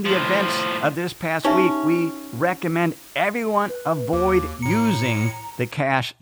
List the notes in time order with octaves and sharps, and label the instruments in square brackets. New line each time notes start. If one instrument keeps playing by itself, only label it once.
[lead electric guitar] A2 F3
[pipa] C#4 [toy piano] D#4 G4 E5
[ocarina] B4
[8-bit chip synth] D#2 [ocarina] D6
[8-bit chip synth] A2 C#7 [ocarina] A#5